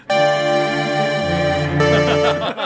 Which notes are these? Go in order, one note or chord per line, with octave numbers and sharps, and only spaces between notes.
D3 A3 D4 F4 D5 G5
F2 D3 F3
A4 D5